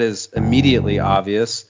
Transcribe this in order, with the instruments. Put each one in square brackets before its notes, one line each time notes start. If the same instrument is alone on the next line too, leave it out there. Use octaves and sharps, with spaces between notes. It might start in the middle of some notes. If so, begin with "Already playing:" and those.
[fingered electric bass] F#1